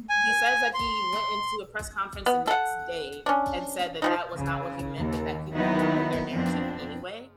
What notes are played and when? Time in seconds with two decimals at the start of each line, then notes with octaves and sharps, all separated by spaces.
0.10 G#5
0.74 C6
2.26 B3
2.47 A4 F#5
3.26 C#4 D4
4.02 F3 G3 D#4
4.35 C#3
4.97 D#2
5.54 D#3 F#3 A#3 B3 D#4 E4
6.30 F2 F3 B3 C4 D4